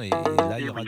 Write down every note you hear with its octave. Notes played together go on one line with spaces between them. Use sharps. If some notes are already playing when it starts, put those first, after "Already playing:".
E3
D#3
E3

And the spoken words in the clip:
Et là, il y aura oui.